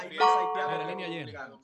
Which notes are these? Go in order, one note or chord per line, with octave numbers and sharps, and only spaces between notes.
A4 F#5 A#5 C#6 D6